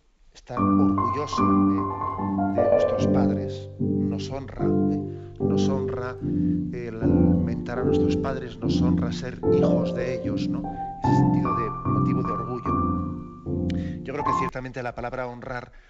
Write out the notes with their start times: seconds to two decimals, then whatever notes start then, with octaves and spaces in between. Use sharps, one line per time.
0.57 G2 G3 D4 D6
0.98 C6
1.33 C6
1.38 G2 G3 D4 D6
1.78 C6
1.90 A5
2.01 C6
2.18 G2 G3 D4 A5
2.38 F5
2.58 D5
2.72 D5
2.78 C5
2.98 G2 D3 G3
3.79 G2 D3 G3
4.59 G2 D3 G3 F4
5.40 G2 D3 G3 G4
6.21 G1 F2 F3 D4
7.02 G1 F2 F3 D4
7.76 G4
7.82 G1 F2 F3 D4 A4
8.62 G1 F2 F3 D4
9.43 C2 C3 F3 D4 A4
9.63 D5
9.70 C5
9.97 C5
10.24 C2 C3 F3 D4
10.64 G5
11.04 C2 C3 F3 D4 A5
11.45 D6
11.85 C2 C3 F3 D4 D6
12.25 D6
12.66 G1 F2 F3 D6
13.46 G1 F2 F3
14.20 A5
14.26 F3 C6